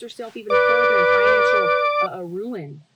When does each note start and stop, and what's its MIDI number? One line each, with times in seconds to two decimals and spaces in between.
0.50 1.80 71
0.50 2.06 74
0.50 2.06 86